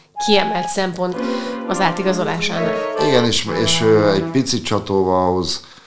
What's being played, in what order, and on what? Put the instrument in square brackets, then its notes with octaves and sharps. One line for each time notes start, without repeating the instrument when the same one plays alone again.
[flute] G#5
[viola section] A#3 C4 C#4 F4 G4 B4
C4 D4 F4 G4
G#3
A3 D#4 A#4 C#5 D#5 E5
A4 C5 D5 E5 G5 A5
[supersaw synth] E3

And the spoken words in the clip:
kiemelt szempont az átigazolásánál. Igen, és, és egy picit csatolva ahhoz,